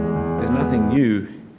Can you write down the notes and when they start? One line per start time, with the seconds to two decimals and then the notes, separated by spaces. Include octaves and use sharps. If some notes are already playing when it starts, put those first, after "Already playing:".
Already playing: E2 G#3
0.16 E2
0.38 B3
0.61 G#3